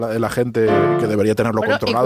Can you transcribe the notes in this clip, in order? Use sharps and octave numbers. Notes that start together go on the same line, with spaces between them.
D3 F3 A3 D4 F4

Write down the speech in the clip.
la- la gente que debería tenerlo Bueno, y controlado.